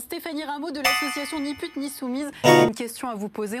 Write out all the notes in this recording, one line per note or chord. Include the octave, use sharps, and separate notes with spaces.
F#5 A5 B5 C6 D6 D#6
B2 D3 D#4 F4 A#5 C#6